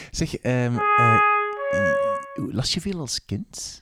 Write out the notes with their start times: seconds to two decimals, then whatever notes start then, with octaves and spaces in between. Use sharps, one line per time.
0.77 G#4
1.59 C#5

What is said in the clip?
Zeg, um, uh, las je veel als kind?